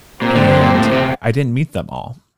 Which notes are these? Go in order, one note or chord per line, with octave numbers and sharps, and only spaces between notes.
A#2 C4 G4 C5
D3
D#3
D3
A#2
A2
C3